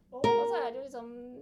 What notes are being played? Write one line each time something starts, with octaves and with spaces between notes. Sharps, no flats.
A#4